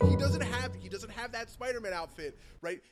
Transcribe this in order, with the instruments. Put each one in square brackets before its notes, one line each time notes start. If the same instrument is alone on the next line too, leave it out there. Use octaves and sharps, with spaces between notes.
[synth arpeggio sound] F#2 D#3 B4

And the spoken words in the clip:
He doesn't have he doesn't have that Spider Man outfit, right?